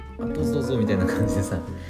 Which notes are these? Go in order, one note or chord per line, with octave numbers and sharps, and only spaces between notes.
A#3
A#3
A#3
B3
B3
A#3 C#4
A#3 C#4
B3 D#4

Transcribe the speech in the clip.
「あどうぞどうぞ」みたいな感じでさ